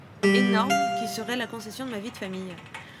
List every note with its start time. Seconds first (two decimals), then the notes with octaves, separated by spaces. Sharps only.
0.23 G3
0.70 F5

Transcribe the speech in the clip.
énorme qui serait la concession de ma vie de famille.